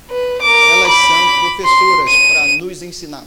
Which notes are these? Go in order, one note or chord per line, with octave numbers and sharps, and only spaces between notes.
B4
A#4 D6
B5 D6
C6
D#7